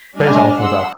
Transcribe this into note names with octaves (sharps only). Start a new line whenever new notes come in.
G3 D4 D#5 G#5 F6
F#5 C6 E6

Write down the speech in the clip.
非常复杂。